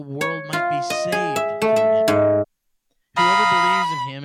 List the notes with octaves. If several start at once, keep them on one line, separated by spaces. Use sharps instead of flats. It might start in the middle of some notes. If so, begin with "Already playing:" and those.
C#5
F4
D#5
G#4
E5
A3
E5
G#2
F5 A#5 B5 D#6